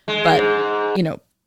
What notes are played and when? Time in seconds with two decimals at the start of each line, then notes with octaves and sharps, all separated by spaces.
0.08 G#3
0.37 G#2